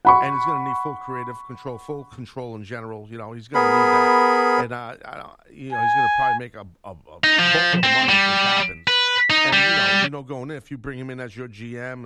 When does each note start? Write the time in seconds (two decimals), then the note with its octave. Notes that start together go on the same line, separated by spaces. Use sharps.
0.05 F#5 B5 C#6
3.54 B3 G#4 A#4 B5
5.72 G#5
7.24 D#4
7.39 F3
7.83 C4
8.09 G3
8.87 B4
9.30 D#4
9.53 G3